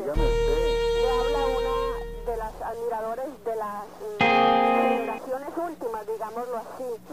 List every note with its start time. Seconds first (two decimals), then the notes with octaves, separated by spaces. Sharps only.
0.16 D#1 A#4
4.21 A#3 C4 G#4